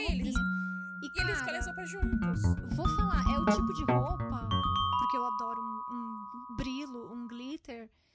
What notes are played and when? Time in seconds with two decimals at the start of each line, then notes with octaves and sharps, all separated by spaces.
0.08 F#3
0.22 G#3
0.35 F#3 F6
1.18 B2 F#6
1.33 C#3
1.61 F3
2.02 A#3
2.12 G#3
2.22 F3
2.33 G#2
2.44 F2
2.57 F#2
2.71 C#3
2.85 D#3 D#6
2.98 F3
3.13 F#3
3.26 A#3 C#6
3.37 F#3
3.47 G#3
3.58 A#3
3.68 D#3
3.78 G#2
3.88 B2
3.99 D#3
4.10 C#3
4.19 A#2
4.30 G#2
4.41 G#2
4.51 F#2 C#6
4.63 F#2 D#6
4.76 C#6
4.79 F#2
4.93 B5